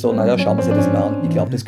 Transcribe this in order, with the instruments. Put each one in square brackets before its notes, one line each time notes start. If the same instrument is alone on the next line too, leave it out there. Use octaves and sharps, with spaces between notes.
[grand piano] B3
[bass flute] G#3 [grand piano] C4
[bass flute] G3 [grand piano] C#4
[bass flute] F#3
[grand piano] C#4
[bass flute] F#3
[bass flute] F3 [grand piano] C4
[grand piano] D4
C#4
[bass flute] E3